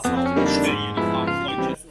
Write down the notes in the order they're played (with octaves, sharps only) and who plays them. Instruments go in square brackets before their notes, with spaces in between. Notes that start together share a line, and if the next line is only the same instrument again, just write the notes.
[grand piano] F2 [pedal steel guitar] B3
[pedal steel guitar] C4
C#4
[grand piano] D3 G3 A#3 D#4
[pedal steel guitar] D4
[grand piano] G#2
[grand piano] F3 G#3 B3 [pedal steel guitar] E4
[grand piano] C#3 [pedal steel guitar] F4
[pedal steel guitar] G4
[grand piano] E3 G3 C4